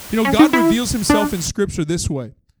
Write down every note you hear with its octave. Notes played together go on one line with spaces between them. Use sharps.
C#4
D#4
E4
D4